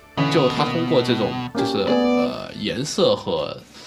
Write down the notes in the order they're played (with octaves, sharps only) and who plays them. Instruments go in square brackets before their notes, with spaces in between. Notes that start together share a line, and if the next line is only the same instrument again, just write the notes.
[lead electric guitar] B2 [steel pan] D3 E3 C#4
[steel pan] A#3 B3
A#3 C#4 G4
[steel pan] A3 G#4 [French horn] B3 [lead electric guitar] D5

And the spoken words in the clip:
就他通过这种就是呃颜色和